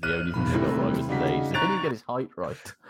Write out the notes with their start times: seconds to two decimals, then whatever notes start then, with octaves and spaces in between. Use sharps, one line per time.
0.03 F6 F#6 D#7
0.34 F1 B1 B5
0.54 C3 E3 G3 A3
1.09 C#3 D4 D#4 F#4 B6
1.54 A#5 C#6 F#6 A6 D7 F7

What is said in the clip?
The only thing they got right was his age. They couldn't even get his height right.